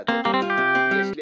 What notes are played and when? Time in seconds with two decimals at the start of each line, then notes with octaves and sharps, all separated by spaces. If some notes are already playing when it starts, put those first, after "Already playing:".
0.08 A#3 C4
0.25 G3 A#3
0.34 C4
0.42 F4
0.50 G4
0.58 C3
0.75 C4
0.91 G3